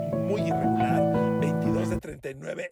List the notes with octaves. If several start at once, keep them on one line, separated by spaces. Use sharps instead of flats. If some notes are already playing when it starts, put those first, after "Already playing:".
Already playing: A2 E3 D5 E5
A2 C#5
E3 E5
F#5
A2 F#5
F#5
E3
D5
A2 B4
E3
A2